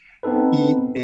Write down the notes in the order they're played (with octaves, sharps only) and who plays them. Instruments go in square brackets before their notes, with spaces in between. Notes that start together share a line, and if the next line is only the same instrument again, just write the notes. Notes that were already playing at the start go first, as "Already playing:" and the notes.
[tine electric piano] B3 C4 D#4 A4 B4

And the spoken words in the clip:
Y